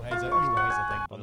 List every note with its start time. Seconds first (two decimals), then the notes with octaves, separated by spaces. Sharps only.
0.11 F4
0.31 C#6
0.57 F#5
0.70 G#5
0.91 G#5